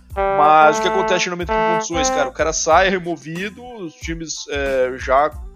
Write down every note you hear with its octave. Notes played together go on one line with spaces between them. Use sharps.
G3
A3
A3
C4